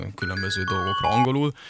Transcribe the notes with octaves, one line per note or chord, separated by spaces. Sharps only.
F#6
G#6
G#6
C#6
F#7
G#5